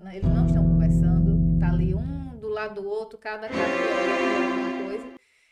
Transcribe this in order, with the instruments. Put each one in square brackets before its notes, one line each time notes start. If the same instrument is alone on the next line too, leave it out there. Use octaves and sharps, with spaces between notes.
[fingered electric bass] F#1 D2 B2 E3
[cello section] C4 C#4 E4 F4 G4